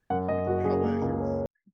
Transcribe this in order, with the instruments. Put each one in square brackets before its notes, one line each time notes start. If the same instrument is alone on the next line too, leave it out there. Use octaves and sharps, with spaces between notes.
[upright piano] F#2 F#5
F#2 D#5
F#1 F#4
F#1 G#4
A#3
C#2
C#4